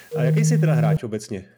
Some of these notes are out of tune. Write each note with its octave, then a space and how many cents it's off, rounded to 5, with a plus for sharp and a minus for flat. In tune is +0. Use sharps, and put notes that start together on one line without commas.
D#3 +10